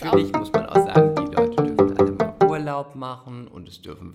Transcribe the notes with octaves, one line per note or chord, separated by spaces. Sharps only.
G2
D#4
A3
G3
D#3
D4
A#3
D3
G2
G2
A3
G3